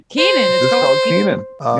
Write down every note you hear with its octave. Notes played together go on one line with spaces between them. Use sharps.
C5